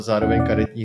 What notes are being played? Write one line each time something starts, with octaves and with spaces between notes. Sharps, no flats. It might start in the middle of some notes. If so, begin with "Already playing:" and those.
E2 B2 A3 C#4 E4 F#5
D5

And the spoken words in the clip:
zároveň karetní